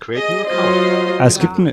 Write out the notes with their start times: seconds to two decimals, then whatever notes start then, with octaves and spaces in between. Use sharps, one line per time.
0.16 G#4 D#5
0.46 F#3 F4 C5 D#5 C6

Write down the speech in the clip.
Create new account. Ah, es Ja. gibt eine.